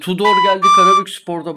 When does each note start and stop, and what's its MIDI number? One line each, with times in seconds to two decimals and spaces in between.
0.24 0.53 83
0.62 0.97 86